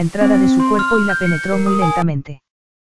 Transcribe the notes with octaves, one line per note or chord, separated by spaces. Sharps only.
C4
C6
F6
G6
C#7
A#4
D#6
G#5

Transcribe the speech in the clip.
entrada de su cuerpo y la penetró muy lentamente.